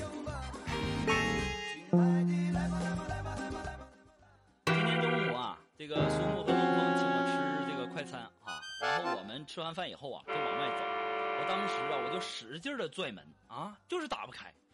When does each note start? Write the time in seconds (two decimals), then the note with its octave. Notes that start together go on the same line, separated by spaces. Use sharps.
0.67 D#2 A#4
1.07 G#4 A4 C#6 A#6 D#7 F7
1.93 F3
4.67 E3 F#4 G4 B4 F5 G5
5.96 D#2 C3 D#3 G#3
6.48 F3 C4 C#4 F#4
8.47 D#6 F#6
8.62 G6
8.82 A4 D5 F5 F#5 G#5 A5
9.04 C4 F4 A5
10.28 A2 D3 G3 F4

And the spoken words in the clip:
今天中午啊，这个苏木和龙峰请我吃这个快餐啊，然后我们吃完饭以后啊，就往外走。我当时啊，我就使劲的拽门啊，就是打不开。